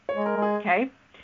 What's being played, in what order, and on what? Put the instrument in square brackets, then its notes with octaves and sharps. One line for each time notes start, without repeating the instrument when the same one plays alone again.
[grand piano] C#5
[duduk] G#3
[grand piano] A#4
[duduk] G#3
[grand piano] G#4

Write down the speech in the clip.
Okay?